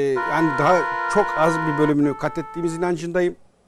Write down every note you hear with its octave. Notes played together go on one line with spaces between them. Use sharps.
F4 A#4 B4
A4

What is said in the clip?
yani daha çok az bir bölümünü kat ettiğimiz inancındayım.